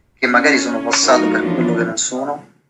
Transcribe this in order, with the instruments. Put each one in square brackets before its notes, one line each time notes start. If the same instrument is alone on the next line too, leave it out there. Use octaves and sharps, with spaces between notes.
[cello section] C#4
F#3 A3 D#4 F4 F#4 A#4
E3 F3 B3 C#4 D4 F4